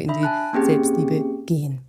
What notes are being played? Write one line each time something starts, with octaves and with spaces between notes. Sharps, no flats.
D4 E5 B5
G#5 A5 F#6
A#3 C4 C#4 G4 G#4 G5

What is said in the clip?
in die Selbstliebe gehen.